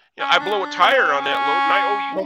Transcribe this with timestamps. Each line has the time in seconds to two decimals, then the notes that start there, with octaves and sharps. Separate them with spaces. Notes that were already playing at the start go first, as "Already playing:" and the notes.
0.20 C#4
0.40 D4
0.52 C#4
0.62 D4
0.82 C4
1.14 C#4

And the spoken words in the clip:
you know, I blow a tire on that load, and I owe you Well,